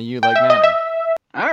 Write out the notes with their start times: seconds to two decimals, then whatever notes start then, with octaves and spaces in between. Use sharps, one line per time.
0.23 G5
0.35 E5
0.50 D#5
0.64 E5